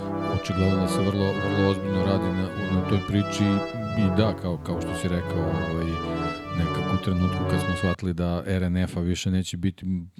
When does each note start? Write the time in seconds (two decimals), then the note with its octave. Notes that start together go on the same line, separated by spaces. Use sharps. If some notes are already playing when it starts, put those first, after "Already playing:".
Already playing: G2 E3
0.12 D5
0.45 F#2 E3 E5
0.79 D5
1.12 G2 D3 C#5
1.78 A2 E3 B4
2.12 B4
2.44 F#2 D3 C#5
2.76 D5
3.11 G2 E3 E5
3.76 F#2 C#3 E3 E5
4.42 E2 D3
4.76 C#5
5.08 F#2 C#3 E3 B4
5.42 C#5
5.74 E2 D3 D5
6.07 E5
6.40 F#2 D3 D5
7.06 F#2 D3 D5
7.41 C#5